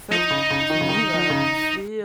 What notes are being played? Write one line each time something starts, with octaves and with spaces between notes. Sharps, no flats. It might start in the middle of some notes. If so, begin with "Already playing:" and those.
F3 D#4
C#3
C#3
D#3
C#3
D#3
F3
C#3